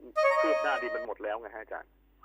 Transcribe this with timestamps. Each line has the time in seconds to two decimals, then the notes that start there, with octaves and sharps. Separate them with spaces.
0.17 D#5
0.24 C#5
0.30 A#5
0.37 D#5